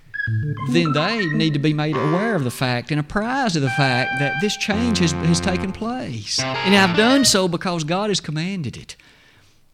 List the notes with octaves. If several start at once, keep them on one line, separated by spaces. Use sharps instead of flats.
G#6
A2
D3
C6
B3
E6
C6
A#6
A3
D#2
G5
F2
C3
G#4 A#4
A2
D4
D#5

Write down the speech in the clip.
then they need to be made aware of the fact and apprised of the fact that this change has, has taken place. And I've done so because God has commanded it.